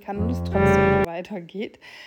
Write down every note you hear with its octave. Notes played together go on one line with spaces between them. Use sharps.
F2
F1 C#3 G3